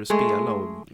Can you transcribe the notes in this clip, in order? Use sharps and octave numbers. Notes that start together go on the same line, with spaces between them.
G#3 A3 G#4